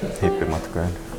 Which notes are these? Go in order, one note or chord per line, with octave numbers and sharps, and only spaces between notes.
G4